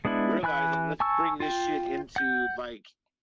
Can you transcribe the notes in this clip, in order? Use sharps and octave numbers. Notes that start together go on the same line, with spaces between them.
G#3 B3 D4 E4
E3 G#5 B5 F#6
G#5 A5 C#6 E6
F4 G5
F#5 G6